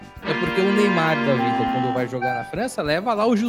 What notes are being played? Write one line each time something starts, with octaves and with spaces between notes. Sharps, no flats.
G3 A#3 F4
C4
G5